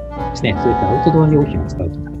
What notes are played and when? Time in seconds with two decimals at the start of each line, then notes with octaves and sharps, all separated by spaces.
0.11 D4
0.16 E1 B3 C#4
0.49 D4
0.54 D2 C3 B3 C#4
0.92 E1
1.29 D2 C3